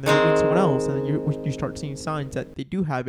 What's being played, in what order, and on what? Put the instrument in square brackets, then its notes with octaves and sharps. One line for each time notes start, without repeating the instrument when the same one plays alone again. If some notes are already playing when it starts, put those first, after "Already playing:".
[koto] D#3 G#3 C4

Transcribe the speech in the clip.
Then we meet someone else, and you you start seeing signs that they do have